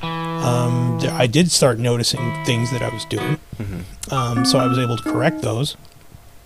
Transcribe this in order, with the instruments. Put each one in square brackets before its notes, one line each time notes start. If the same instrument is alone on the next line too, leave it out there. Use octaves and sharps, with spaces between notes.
[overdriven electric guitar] E3
[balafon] D#3 [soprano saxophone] E4
[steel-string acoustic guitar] D#3 F#3 [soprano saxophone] B3
[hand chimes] D6
C4
E6
D#4